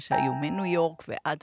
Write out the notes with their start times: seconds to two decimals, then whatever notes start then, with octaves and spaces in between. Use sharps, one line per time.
0.11 E5 G5 G#5 A#5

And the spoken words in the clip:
שהיו מניו יורק ועד